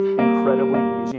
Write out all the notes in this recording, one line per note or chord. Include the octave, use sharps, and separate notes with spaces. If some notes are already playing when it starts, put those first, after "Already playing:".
Already playing: G3
A#3
G3
A#3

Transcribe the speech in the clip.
incredibly easy.